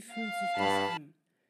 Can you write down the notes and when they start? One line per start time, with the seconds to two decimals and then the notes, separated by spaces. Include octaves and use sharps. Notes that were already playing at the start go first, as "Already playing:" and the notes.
0.11 F5
0.57 G2 A5 B5